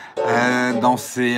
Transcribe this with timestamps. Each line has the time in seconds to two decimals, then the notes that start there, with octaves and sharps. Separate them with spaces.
0.16 D#4 F#4 A4 C5 C#5
0.33 D2 C#3 F3 D4 F5 G#5
0.49 C4 D4 D#4 F#4 B4
0.70 G3 G#3 C4 G4 G#4 C#5
0.83 C#3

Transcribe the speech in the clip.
euh, dans ces.